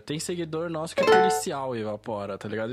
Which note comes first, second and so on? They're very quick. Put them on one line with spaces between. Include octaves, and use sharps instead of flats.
C#5 C5 A4 F#5